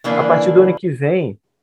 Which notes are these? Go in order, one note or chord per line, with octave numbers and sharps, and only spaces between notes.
C#3 E3 A#3 D4